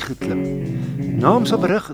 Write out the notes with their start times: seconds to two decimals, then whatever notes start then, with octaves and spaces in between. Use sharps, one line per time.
0.21 C#3 F#3
0.61 B2 E3
0.99 C#3
1.08 B2 E3
1.18 C#3 F#3
1.37 G#3 C#4
1.50 B3 E4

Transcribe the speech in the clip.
geklim. Naams op berig